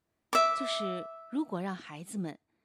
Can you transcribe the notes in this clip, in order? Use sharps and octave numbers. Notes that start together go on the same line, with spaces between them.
E5 D6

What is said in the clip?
就是如果让孩子们